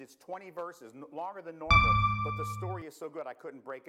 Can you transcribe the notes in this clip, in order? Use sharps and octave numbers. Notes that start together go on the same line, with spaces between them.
G#2 D6